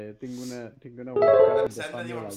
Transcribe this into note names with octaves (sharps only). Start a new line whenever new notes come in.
G#4
E5
C#5
C5
A4